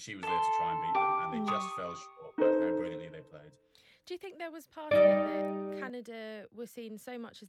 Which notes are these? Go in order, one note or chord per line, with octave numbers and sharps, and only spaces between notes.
A4 C6
G4 G5 D6
C#6 D#6
D#4 A4 C5
G3 D#4 D5